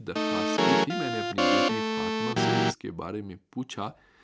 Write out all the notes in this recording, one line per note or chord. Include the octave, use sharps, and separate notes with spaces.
A3 D#4
E3 F#3 A3 C#4 G#4 A#4
F4
C4 D4 F4 C#5
A3
A#2 E3 F#3 G4